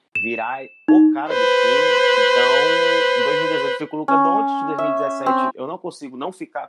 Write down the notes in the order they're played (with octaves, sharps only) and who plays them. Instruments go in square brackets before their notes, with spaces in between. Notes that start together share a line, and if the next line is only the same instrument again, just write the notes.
[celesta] E7
D#4
[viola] B4 C5
[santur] C#4
E5
C4